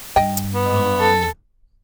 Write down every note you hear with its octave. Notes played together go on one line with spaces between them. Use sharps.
G2 D#5 G5
B3
A4